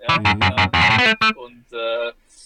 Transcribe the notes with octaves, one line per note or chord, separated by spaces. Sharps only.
E3
F#2
F#2
F#2
E2
F#2
A2
B3
A3
A3